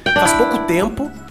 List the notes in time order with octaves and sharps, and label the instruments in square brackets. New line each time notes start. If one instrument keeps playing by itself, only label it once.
[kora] G5
D4
E4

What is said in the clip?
faz pouco tempo